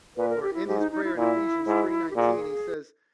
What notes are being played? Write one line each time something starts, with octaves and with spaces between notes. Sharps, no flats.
A#2 B4
A#4
G4
E4
G#2 G4
D#4
D#4
E4
A#2 E4
G#2
G4
A#2 G#4